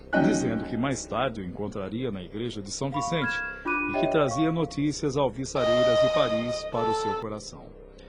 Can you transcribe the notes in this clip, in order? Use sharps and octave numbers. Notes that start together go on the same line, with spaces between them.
D#2 F#3 C#4 D#5 G5 F#6
F5 B5 C#6
F6 G#6 E7
D4 F4 B5 D6 F#6 D#7
G4 C#5 D#5 E5 G5
F5 C#6
D#5
A4